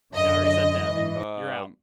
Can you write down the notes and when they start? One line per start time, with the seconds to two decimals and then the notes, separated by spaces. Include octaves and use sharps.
0.13 F#2 D3 D#5
0.45 D#5
0.78 G#2 E3